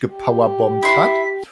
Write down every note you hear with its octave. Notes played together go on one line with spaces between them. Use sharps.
G4
E4 C6 B6